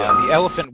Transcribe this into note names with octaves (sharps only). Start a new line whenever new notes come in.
D#6